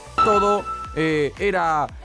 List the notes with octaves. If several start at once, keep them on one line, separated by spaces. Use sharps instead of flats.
E6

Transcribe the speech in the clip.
Todo eh, era